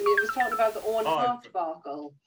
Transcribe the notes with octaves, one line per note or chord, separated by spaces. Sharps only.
C#6
G6
E6
A6
E6